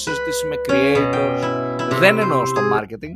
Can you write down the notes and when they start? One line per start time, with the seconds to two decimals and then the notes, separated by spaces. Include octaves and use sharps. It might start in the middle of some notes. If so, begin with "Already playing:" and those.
0.07 B4
0.69 C#4
0.95 B2
1.13 G5
1.42 E4
1.79 E4
1.91 C3
2.21 C5
2.56 G#4